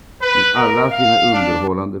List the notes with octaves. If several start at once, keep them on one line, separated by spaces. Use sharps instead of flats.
B4
A#4
F5
D4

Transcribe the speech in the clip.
med alla sina underhållande